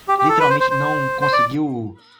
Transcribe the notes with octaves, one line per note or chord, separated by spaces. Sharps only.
G4
G4
A4
B4
C5
C5
C5
C5
D5